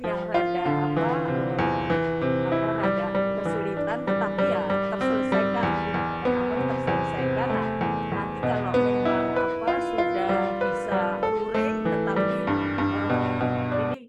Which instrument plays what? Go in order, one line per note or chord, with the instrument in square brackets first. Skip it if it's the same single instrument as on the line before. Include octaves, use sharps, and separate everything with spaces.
[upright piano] F3
F4
D3
E3
C3
E2
E3
C3
E4
G3
G3
E3
D4
G3
G3
G3
C4
G3
E2
E2
B3
C3
E2
C3
A3
E2
E2
B2
B3
E4
B4
F4
F4
G3
B4
G3
A4
A3
E3
G3
G2
G2
B2
B2
D4